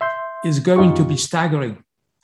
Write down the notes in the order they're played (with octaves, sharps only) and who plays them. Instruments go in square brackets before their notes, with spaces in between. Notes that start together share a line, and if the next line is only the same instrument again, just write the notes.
[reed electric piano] E5 C6 G6
F#2 D#4 F4 G4 C#6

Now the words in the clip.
is going to be staggering.